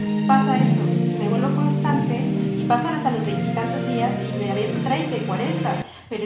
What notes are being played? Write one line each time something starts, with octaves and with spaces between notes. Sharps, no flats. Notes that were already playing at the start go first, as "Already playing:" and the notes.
Already playing: D#3 G#3 A#5
A#5
D3 F3 A#3
D3 G3 A#3
C3 D#3 G3 A#3
D#3 A#3
C3 F3 A#3 F5
D5
C3 G3 A#3 D#5
C5
D3 F3 A#3
D3 F3 G#3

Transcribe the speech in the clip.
pasa eso, me vuelvo constante y pasan hasta los veintitantos días y me aviento 30, 40, pero